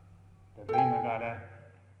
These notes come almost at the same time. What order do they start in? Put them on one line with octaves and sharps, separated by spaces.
A4 G5 G#5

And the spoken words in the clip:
တသိန်းမကလည်း